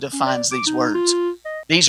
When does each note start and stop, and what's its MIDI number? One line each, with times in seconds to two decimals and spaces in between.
0.13 0.24 61
0.26 0.42 74
0.52 0.65 86
0.66 0.94 63
0.94 1.30 65
1.45 1.60 75